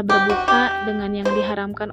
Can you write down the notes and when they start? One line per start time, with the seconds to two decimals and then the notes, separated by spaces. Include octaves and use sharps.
0.10 G4
0.29 F#4
0.48 G4
1.25 C5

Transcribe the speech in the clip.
berbuka dengan yang diharamkan